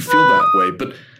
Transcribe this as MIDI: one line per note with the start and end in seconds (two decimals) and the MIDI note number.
0.09 0.37 71
0.40 0.65 87